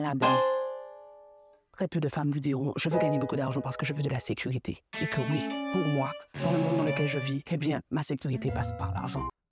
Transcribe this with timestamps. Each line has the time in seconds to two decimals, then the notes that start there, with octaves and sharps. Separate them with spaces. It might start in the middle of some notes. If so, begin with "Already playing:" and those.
0.22 D4 G#4 C5 G5
2.91 G#4 B4 D#5
4.95 A3 E5
5.24 C#4
5.52 D5
6.35 D2 C#3 C4
6.88 D5
8.33 A3
8.48 E2 A2 A#3 B4 F5
8.62 E6
8.79 A1 F#2
8.96 F#3 A#3 C#4 F#5
9.15 B1 E4 G#4 C6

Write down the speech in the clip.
l'abri. Très peu de femmes vous diront, je veux gagner beaucoup d'argent parce que je veux de la sécurité. Et que oui, pour moi, dans le monde dans lequel je vis, eh bien, ma sécurité passe par l'argent.